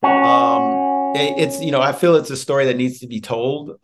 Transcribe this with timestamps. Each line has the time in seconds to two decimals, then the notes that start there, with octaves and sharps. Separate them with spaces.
0.03 C#4 F#4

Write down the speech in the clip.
Um, it, it's you know I feel it's a story that needs to be told.